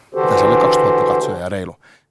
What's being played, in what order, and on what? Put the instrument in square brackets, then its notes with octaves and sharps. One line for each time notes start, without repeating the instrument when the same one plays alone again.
[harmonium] D3 E3 F#4 G4 A4 C5